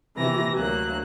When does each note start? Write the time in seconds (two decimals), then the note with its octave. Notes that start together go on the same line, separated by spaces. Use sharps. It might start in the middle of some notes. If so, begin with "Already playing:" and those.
0.17 C3 D#3 E3 A#5 A#6
0.56 D2 F#3 A#3 F#6